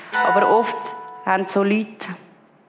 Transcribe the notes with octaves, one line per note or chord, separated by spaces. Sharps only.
A4 B4 F#5 A#5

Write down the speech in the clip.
aber oft haben so Leute,